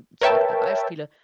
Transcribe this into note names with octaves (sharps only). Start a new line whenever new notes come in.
A#4 B4 C#5 E5 G5 A5